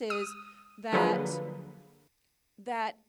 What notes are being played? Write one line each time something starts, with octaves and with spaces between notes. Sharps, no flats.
D#6
D3 F3 F#3 A#3 G#4 B4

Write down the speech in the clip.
is that that